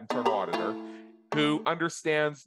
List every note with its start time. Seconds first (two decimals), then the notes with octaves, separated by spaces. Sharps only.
0.10 B3 D#4
0.26 G4 A#5 B5
0.53 A3 E4 F4
1.32 A3